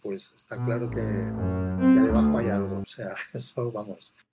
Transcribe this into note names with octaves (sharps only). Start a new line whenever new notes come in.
B2
A1
F#2
C4
D2
G2